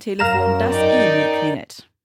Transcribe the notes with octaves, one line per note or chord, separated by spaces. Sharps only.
F#2 A#4 F5 A#5 E7
D#4 D5 G5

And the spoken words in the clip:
Telefon, das eh nie klingelt.